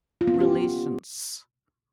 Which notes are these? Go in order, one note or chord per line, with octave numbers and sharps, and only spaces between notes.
F4
B3
C#4
G4